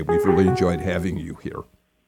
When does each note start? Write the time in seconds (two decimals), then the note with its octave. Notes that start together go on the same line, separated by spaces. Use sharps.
0.09 G#4
0.28 G4
0.48 F#4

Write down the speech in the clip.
We've really enjoyed having you here.